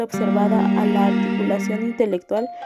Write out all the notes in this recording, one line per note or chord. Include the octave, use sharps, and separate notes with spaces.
G3 A#3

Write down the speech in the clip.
observada a la articulación intelectual,